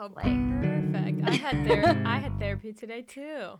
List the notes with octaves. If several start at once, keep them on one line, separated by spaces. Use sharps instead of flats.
G1 C2 A#2 B3
D3 D#3 F#3
C2 D3
G#2 C3
G1